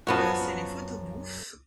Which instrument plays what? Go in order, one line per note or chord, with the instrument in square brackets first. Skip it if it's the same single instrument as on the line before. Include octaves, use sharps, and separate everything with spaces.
[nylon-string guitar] F#2 A4 A5 [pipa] F3 B3 F#4